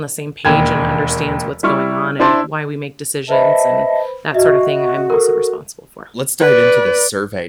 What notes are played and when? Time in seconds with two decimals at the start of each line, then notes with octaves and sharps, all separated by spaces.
0.45 E1 D#2 G5 G#6
1.63 G3 E4 C#6 F6
2.19 D4 E4 C5 D5 A5 C6
3.29 B4 C5 D#5 E5 A5 B5
4.34 F#4 D#5 E5
5.10 A4 A#4
6.40 B4 D5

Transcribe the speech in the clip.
the same page and understands what's going on and why we make decisions and that sort of thing, I'm also responsible for. Let's dive into this survey